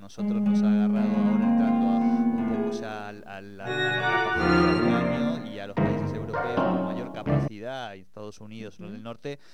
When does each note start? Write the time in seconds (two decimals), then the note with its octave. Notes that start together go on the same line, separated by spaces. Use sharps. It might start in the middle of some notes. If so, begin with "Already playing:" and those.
0.19 G#3
0.46 G#3
0.96 D#2
1.14 G#3
1.25 A#3
1.42 C4
1.67 F4
2.01 B3
2.38 A2
2.54 G#4
3.62 B2 D3 F#4 G#5 A#6
4.00 F4 A4 F#5 A#5 D6
4.35 D#2 D#3 F3 F4 G4 F6
4.79 C3 F3 A#3 C4 D4
5.77 G1 G#2 E3 A#3 C5 A#5
6.34 A#4 C5 D5 F5 F#5
6.57 F#3 A3 C4 C#4 D#4 F4
7.26 C#2 D3 E3 D5